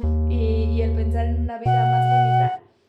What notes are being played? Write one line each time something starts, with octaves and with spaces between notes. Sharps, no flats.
D#2
B2 F#5